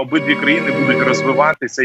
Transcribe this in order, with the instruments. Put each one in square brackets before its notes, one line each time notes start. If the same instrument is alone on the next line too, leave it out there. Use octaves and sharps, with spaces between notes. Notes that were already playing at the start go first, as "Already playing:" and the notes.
[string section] D#3 G3 A#3 C#5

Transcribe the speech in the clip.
обидві країни будуть розвиватися